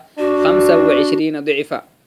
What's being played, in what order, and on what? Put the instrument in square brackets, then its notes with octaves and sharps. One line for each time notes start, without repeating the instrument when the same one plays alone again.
[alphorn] D4 [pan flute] F#4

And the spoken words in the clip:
خمسة وعشرين ضعفا.